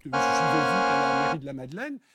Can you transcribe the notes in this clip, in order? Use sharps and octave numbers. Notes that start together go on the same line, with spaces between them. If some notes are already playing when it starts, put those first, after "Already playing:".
A#3 C#4 C5 F#5 G#5 F6